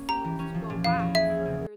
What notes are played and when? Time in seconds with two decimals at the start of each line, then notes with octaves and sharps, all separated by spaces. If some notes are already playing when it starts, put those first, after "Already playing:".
Already playing: A#3 C#4
0.09 G4 A#5
0.25 E3
0.39 C#4
0.54 F3
0.70 A#2
0.84 E2 F5
0.99 E2
1.15 G#4 E5
1.30 E4
1.45 C#3